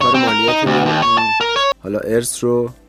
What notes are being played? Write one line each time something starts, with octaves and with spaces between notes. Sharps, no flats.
C#5
C4
A#4
D#4
D2
D#2
C#5
A5
A#4
C#5